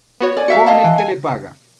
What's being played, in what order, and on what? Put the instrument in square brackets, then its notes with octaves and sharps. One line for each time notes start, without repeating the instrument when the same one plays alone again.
[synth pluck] B3 F#4 C#5
[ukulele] D5 G#5
[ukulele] F#4 E5 F5 [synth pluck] C#7
[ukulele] D#5 F5 A5
[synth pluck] E3
G#5